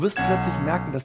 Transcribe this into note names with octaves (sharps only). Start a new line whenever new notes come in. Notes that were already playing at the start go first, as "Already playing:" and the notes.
B1 C#4 F#5 G#6 E7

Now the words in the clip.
wirst plötzlich merken, dass